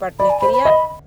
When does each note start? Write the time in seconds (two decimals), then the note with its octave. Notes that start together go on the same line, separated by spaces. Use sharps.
0.19 D5 B5
0.30 G#5
0.41 C5 B5
0.53 B5
0.65 D#5